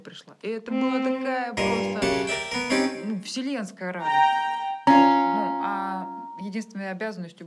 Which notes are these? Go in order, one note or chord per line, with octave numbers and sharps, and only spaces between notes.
C4
G2 A#2 A#4 D#5
F#2 C#3 G4 F#5 A5
A#4 D5 E5 G5
B3 A#4
C4 C#4 D#4 G4 D5
G5 A#5
C#4 F4 A#5